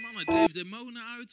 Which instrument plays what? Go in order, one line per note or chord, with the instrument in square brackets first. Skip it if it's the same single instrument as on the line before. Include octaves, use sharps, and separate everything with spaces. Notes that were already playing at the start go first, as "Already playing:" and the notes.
Already playing: [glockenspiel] B6 D#7
[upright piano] E4 [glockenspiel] A5